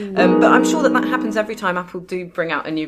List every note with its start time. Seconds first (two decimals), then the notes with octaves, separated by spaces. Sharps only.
0.17 F#3 G#3 B3 D#4 A#4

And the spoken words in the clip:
Um, but I'm sure that that happens every time Apple do bring out a new